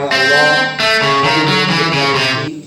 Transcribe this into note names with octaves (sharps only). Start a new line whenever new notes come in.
C4
A3
C#3
D#3
F#3
E3
C#3
C3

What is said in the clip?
ya Allah Abi nyuwunkeun ka Gusti